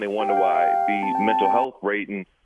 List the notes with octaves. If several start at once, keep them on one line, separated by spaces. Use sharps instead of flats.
G4 G5
F5
G5
F5
G4 G5
C4 A5
G5
A5
G4 G5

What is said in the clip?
They wonder why the mental health rate and